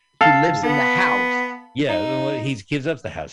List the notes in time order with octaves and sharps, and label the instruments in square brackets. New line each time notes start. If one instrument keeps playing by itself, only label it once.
[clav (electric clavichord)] A4 F5
[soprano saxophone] B3
D#4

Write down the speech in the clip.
He lives in the house. yeah, he gives up the house.